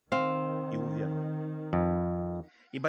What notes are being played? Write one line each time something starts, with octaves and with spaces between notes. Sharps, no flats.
D#3 C4 F5
F2